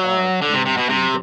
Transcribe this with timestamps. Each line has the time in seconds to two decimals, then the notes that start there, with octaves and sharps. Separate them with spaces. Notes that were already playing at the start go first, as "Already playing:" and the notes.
Already playing: F#3
0.42 D3
0.53 C3
0.65 C3
0.77 B2
0.89 C3